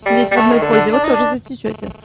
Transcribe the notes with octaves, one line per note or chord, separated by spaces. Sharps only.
G3
G3
A3
D#3
D3
D3
D4
D#4
D4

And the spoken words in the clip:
сидеть в одной позе, вы тоже затечете.